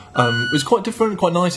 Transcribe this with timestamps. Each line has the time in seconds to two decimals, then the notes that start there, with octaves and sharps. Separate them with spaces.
0.16 F#6